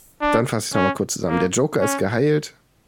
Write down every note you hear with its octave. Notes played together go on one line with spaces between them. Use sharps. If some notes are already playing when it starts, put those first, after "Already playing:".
D4
C#4
A#3
C#4